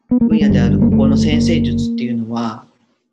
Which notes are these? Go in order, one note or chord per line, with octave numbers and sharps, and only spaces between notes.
B3
A#3
A3
G#3
F#1 F#2 D3 G3
A#3
A3
A#3